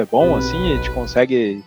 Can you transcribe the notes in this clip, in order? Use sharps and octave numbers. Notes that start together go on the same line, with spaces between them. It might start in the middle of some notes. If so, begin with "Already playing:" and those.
B1 C4 G4 B4
G#1